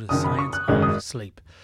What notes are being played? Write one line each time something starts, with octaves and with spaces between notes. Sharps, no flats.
F#1 F#2 D#3 D#6
B5
C#6
F#6
G#1 F#2 D#3 G#3 D#4 F#6
D#6